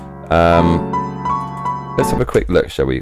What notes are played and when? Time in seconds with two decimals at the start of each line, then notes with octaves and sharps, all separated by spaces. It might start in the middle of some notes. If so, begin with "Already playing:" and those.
Already playing: C#2 C#3 F#3
0.52 B5
0.57 C#2 C#3 F#3 A3 A5
0.93 B5
1.25 B5
1.29 C#6
1.65 B5
2.00 B2 F#3 A3 A5